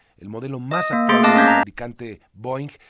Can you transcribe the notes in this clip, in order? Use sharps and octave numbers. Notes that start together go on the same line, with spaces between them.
D#5 D#6
A#3
A3 A#3 G#4 C6 A6 D7
C4 D#5 F5 A5 D6 A#6
C#4 D#5 A5 G6 G#6 B6
A#5